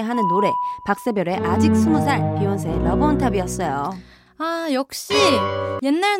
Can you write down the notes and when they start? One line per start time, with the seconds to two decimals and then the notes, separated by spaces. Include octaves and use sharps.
0.13 B5
1.32 F#2 A3
1.86 G#2 D#3
2.67 B1 B2
5.10 G2 C#5 B5 C6 F#7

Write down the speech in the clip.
하는 노래 박세별의 아직 20살 비욘세의 Love on Top이었어요. 아, 역시 옛날